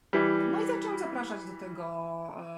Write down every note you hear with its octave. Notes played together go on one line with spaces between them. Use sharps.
E3 G3